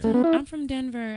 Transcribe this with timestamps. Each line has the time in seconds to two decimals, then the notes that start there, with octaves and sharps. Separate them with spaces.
0.04 A3
0.14 B3
0.24 E4